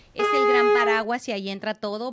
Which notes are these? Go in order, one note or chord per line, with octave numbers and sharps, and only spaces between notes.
G#4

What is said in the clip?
es el gran paraguas y ahí entra todo.